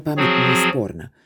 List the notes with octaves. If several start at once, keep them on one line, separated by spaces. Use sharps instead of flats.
F3 F#3 C4 F#4 G#4 C#5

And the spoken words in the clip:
pamet nije sporna,